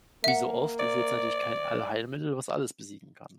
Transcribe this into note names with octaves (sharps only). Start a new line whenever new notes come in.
A#3 E5 F#5
D5